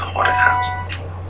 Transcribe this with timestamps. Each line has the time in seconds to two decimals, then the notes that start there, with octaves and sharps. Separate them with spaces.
0.22 F#5 B5